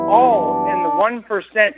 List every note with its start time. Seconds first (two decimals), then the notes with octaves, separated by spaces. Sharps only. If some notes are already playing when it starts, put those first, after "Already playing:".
Already playing: F#2 E3 G3 B3 E4
0.31 D4